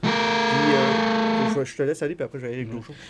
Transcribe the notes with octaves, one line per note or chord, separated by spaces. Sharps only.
A3 A#4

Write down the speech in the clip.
Puis euh, je, je te laisse aller puis après je vais aller avec l'autre chose.